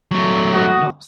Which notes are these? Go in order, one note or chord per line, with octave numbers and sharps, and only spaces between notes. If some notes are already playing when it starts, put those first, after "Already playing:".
F#3 A3
F#4 D#6